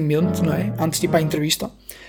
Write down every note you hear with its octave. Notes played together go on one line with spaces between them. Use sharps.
F#2 D#3 F3 G3 A3 C#4
A#2
D2 G#2 D#3 F#3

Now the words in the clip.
mente, não é? Antes de ir para a entrevista.